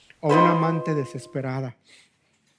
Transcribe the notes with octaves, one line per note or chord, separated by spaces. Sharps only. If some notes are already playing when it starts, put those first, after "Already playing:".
D#4 F4 B4 C5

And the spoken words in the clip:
o una amante desesperada.